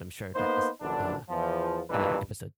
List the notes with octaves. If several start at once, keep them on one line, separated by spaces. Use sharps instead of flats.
A#3 B3 D#4 B4 C5
A#1 F#2 D3 E3 D4
E2 F3
B1 G2 A#2 E3 D#4 B4